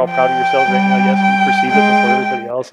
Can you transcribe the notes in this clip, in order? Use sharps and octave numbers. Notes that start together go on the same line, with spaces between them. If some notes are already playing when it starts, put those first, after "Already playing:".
Already playing: F3
G5
G3
G5
G#3 G5